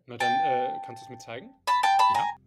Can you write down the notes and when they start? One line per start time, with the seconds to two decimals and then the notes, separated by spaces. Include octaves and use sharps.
0.20 G5 A5
1.67 A5 B5
1.83 G5 A5
1.99 A5 B5
2.14 G#5 A#5